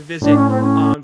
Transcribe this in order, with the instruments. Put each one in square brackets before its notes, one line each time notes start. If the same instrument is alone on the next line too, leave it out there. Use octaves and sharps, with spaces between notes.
[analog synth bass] A2 [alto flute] D4
[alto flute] C#4
C4
C#4